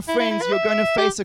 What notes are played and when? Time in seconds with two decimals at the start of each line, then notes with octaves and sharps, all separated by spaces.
0.08 E4
0.19 E4
0.30 E4
0.41 B4
0.52 E5
0.98 G4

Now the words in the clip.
friends, you're going to face a